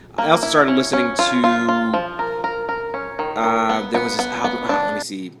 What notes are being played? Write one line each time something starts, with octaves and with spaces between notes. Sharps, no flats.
A#3
E4
C#4
C#4
F4
F4
F4
F3
A#4
A#4
A#4
C#4
D#3
D#3
B3
B3
B3
B3
D4